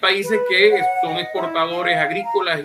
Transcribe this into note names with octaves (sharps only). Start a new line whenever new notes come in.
B4
C#5
F#5
D#5
E4
F5
A#5